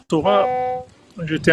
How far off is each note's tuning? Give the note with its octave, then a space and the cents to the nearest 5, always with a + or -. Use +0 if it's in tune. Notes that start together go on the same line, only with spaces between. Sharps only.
B3 +35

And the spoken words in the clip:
Torah, j'étais